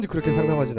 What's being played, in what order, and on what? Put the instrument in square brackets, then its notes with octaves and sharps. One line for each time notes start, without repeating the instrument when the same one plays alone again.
[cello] A2 [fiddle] A4